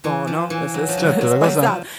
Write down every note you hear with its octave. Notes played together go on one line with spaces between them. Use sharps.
E3
F3
E3
F#3
F3
F#3
F#3
G3
F3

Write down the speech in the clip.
po', no? Certo, la cosa...